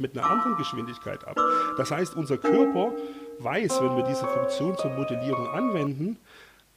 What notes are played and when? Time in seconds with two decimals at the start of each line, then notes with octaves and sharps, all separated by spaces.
0.22 E4 F5 A5 C6 D6 E6
1.36 D#4 B4 D5 C6 D6 E6
2.44 C#4 D4 A#4 F5 G5
3.69 C4
4.24 C#5
4.79 D#5
5.33 C#6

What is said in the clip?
mit einer anderen Geschwindigkeit ab. Das heißt, unser Körper weiß, wenn wir diese Funktion zur Modellierung anwenden,